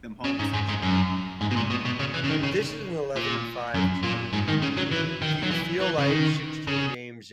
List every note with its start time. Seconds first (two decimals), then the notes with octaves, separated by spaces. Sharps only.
0.24 C#3
0.39 G#2
0.54 G#2
0.69 G#2
0.82 F#2
1.41 G#2
1.51 B2
1.56 A#2
1.70 B2
1.85 B2
1.99 C#3
2.14 E3
2.24 C#3
2.29 D#3
2.43 C#3
3.16 A#2
3.74 F#2
4.04 A#2
4.34 G#2
4.48 D#3
4.62 C#3
4.77 F#3
4.91 E3
5.22 D#3
5.43 F#3
5.51 E3
5.80 E3
5.98 C#3
6.09 D#3
6.67 C#3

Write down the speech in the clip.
them home, essentially. This is an 11 and 5 team. Do you feel like 16 games